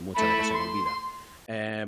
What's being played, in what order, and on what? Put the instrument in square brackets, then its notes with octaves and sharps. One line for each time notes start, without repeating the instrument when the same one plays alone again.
[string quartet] A3 E4 A4 [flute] B5
[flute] C6
C6